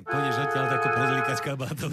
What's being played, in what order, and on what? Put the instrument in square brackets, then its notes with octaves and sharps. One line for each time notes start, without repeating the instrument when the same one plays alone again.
[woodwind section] F4 G#4 A4 F#5 G#5